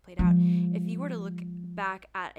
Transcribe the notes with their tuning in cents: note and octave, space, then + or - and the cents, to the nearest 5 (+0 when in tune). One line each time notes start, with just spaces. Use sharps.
F3 +0 G#3 -20